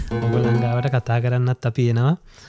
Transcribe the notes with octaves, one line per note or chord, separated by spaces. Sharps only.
A#2
A#2
D3
A#2
B3